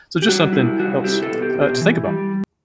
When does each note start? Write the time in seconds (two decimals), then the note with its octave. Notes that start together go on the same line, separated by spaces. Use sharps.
0.22 G4
0.28 G3 F#4
0.53 G3 E4
0.79 C3 F#4
1.04 E4 G4
1.23 A4
1.30 B2
1.42 G4
1.55 B2
1.61 G4
1.81 E3
2.05 G3